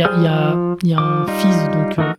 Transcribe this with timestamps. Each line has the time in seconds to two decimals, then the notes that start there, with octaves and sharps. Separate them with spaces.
0.05 G3 G#4 C5 F6
0.30 F3
0.98 F3 D6
1.28 G3 D#4 F4
1.98 E3 A3 D#4 F#4 A#4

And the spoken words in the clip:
y a, y, a, y a, un fees donc euh,